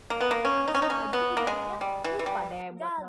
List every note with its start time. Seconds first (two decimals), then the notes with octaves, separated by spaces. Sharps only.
0.10 A#3
0.21 B3
0.31 A#3
0.45 C#4
0.68 D#4
0.75 C#4
0.82 D#4
0.90 C#4
1.13 B3
1.37 A#3
1.47 G#3
1.81 G3
2.04 E3
2.19 E3
2.26 G3